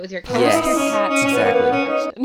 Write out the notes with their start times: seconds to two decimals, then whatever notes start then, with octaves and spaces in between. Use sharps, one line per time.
0.29 B3
0.45 D#4
0.54 E4
0.60 D#4
0.76 C#4
0.92 D#4
1.09 C#4
1.24 C#4
1.33 B3
1.44 A#3
1.54 B3
1.71 C#4
1.88 D#4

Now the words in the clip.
with your cat. Post Yes, your cat's exactly. exactly.